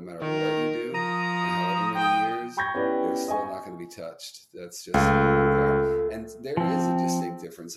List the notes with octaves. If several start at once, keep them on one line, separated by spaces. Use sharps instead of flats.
D#3 A#4
F3 A#5 D#6
G5
G5 B5 C#6 G6 G#6 A#6
B3 C#4 E4 G4 B4 D5
D#5 E5 G#5 C#6
C#2 A3 F4
F3 C4